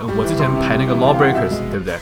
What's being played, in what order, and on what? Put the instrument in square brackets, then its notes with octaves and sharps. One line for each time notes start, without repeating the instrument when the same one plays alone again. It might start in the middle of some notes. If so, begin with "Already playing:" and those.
Already playing: [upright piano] C#6
G3
E3
C3 C6
C3
G3
E3
C3 G5
F5
C3 F#5
B2 E5
G#3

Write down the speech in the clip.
我之前排那个 Lawbreakers，对不对？